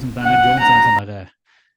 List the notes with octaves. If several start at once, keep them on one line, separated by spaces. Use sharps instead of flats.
F#5
A#5